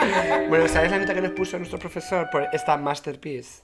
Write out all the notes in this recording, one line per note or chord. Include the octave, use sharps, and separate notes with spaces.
D#4 G4 C#5 E5
A6 G7
D7
F#5